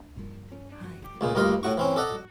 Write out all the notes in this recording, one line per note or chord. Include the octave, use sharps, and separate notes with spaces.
C#2 A#2 G#3
D2 G2 A#3 F4 D#5
A2 F#4 C#6
E3 C4 C#4
A4 D5 D#5 F#5 A#5